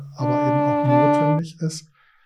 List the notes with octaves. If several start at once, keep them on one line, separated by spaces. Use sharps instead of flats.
D4
D4